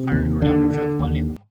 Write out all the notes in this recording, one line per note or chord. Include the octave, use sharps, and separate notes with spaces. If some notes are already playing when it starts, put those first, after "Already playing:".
Already playing: C3 C4
D#2
D#2 D3 D4
D3
D#2